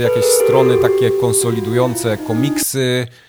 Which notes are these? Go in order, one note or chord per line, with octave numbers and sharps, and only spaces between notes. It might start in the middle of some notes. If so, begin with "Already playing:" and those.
A4 B4
B4
G#4 A#4
G4 A4
F#4
G4
F#4
F4
F4
E4
D#4
D#4
D4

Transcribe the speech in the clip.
jakieś strony takie konsolidujące komiksy,